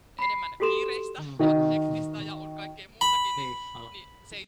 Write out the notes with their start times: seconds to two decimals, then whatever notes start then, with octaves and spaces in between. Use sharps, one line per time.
0.19 B5 C7
0.60 F#4 G4 A4 C6 E7
1.39 D#3 F#4 D#5
3.01 B5